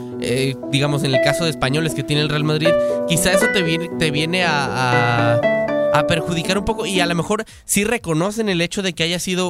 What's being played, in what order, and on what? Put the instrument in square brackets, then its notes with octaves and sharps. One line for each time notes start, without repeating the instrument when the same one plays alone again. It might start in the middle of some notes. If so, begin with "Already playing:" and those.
Already playing: [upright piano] B2
B2
B4
E4
E4
[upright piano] E4 [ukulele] E5
[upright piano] B2
B2
E4
B2
B2
[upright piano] B2 [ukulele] D5
[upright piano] B3
F#3
[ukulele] D5
[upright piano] B3 [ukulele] B4
[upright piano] B3
B2
B3
F#3
B3
[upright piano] D3 [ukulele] B4
[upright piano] D4 [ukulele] D5
[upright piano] A3 [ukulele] E5
[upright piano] D4 [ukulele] D5
[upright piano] D4
F#4
A3
A3
D4